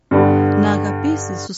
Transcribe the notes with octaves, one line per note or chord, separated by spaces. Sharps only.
G2 D3 G3 B3